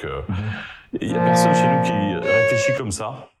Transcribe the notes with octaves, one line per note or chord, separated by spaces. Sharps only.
A#2 F3
C#5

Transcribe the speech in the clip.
euh. Il y a personne chez nous qui réfléchit comme ça.